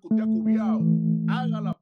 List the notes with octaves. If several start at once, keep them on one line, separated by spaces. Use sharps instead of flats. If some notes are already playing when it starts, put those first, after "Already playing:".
A3
A3
E3